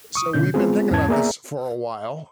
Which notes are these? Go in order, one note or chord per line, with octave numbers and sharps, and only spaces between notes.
C#6 D#6
B2 D3 C#4 G6
G#3 B3 C4 F4 G#4
E2 G#2 E3 C#4 A5 G#6
A#3 B3 G#4 D5 E5 A#5